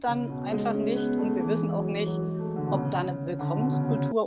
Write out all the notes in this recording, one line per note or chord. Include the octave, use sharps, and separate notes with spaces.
C#3
B2
G#3
C#4
B3
A3
E3
G#3
F#3
E3
F#3
G#3
A3
D3
B2
C#3
D3
B2
C#3
C#3